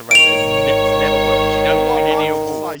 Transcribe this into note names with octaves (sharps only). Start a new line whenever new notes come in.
G#1 D#3 C#5 D7 F7